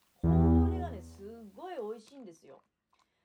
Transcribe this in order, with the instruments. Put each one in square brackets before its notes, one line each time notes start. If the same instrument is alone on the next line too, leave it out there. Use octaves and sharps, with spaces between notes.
[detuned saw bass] E2